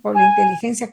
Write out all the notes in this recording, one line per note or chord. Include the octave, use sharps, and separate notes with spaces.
G#5